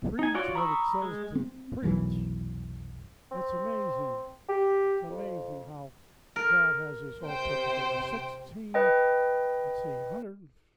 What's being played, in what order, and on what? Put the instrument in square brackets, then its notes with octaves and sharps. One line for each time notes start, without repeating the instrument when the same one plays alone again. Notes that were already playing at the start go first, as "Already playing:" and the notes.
[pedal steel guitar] D#4 G#5
F4 F#4 C#5 D5
A#5 B5 C#6 D#6 E6
G#3
[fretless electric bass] C4
F1 B1 F#2 E3
[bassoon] C4
G4
F2
[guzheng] A#4
[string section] C3 C5 G5
[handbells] B4 D#5 G5